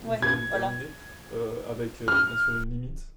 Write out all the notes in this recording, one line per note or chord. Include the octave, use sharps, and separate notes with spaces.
G#6
F6